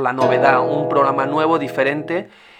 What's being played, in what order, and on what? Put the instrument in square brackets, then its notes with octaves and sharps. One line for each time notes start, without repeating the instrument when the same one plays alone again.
[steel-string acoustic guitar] B2 E3 G#3 A#3